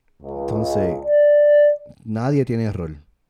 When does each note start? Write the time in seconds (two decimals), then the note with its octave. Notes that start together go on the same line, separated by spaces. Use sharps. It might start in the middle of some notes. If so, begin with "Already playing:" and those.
0.23 C#2
1.04 D5